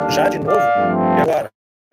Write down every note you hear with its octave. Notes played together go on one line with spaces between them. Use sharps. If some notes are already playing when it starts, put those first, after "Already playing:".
Already playing: D#2 D3 G3 D4 D5 F5
D5 F5
G2 F3 A3 C4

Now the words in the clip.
Já de novo? E agora?